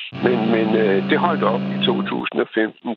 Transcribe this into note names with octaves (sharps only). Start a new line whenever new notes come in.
C#3 G3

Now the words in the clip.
Men, men øh, det holdt op i 2015.